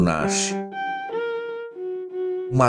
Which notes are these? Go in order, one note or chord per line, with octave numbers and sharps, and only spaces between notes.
G3
G5
A#4
F#4
F#4